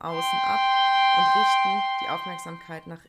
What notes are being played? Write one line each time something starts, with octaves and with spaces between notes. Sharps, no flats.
G5 C6